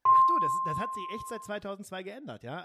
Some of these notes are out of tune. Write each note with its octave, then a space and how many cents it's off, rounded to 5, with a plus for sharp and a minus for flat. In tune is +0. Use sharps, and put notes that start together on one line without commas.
C6 +10